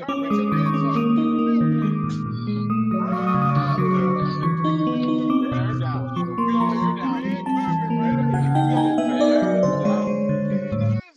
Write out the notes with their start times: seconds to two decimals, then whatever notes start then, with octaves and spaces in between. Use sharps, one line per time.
0.08 C#4 D6
0.30 G#3 D#6
0.52 D#3 D6
0.66 C#6
0.74 C#4
0.95 A#3 D#6
1.18 D#4
1.38 A#3
1.61 D#3
1.82 G#3 D6
2.04 A#2
2.26 A#2
2.47 G#3
2.70 A3 D#6
2.91 F#3 D#6
3.12 F#3 C#6
3.27 D#6
3.34 C#3
3.42 D#6
3.56 D3 D6
3.68 C#6
3.78 F#3 D6
3.99 F#3
4.22 D3
4.43 E3 C#6
4.64 D#4
4.87 B3
5.08 D#4
5.30 C4 D6
5.52 B2
5.73 B2
5.94 B2
6.16 F3 C#6
6.38 A#3 C6
6.60 F3 A#5
6.82 F3
7.03 C4
7.25 G3
7.46 C4 A5
7.68 E3
7.90 A#3
8.12 C#3
8.33 C#3 F#5
8.55 D#4 G5
8.77 D#4 G#5
8.98 B3 E5
9.20 D#4 D5
9.42 F#3
9.63 D3 C5
9.85 G#3 C#5
10.07 G#3
10.29 D3
10.50 G3
10.72 A2